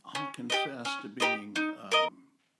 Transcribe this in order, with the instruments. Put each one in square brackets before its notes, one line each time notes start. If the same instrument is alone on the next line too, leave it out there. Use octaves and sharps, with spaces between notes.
[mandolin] C#4
G4 A#4 D#5
C#4
G4 A#4 D#5
D#4
A#4 D#5